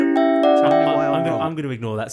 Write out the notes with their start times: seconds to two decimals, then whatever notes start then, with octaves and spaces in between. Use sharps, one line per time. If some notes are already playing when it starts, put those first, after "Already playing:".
Already playing: C#4 E4 G4
0.16 E5 G5
0.43 D5 F#5
0.71 E5 G5